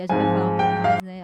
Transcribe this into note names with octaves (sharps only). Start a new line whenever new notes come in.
G#2 F3 C4 G#5
G5
F5